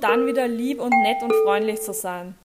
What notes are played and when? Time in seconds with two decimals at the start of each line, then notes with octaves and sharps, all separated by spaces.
0.08 A#4
0.92 G5
1.30 A4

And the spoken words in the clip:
dann wieder lieb und nett und freundlich zu sein.